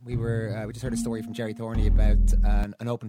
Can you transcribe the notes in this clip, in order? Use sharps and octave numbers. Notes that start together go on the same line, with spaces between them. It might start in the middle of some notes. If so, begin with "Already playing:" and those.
A1 B2
A#3
E1 F#3